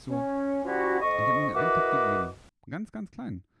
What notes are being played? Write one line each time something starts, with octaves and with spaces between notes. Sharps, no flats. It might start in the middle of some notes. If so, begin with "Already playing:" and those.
C#4
F3 G3 C#4 E4 F#4
F2 D#5 C#6
E4 F#4 A#4 B4 D#5 D6